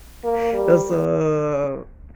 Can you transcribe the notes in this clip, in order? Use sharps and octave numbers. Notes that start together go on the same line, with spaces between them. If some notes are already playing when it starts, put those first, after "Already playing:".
A#3
G3